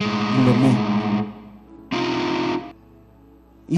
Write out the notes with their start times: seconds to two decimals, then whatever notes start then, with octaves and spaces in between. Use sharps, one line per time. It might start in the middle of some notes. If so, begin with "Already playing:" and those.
0.01 A2 G#3
1.92 C4 D#4 F4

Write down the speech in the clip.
y lo mismo. Y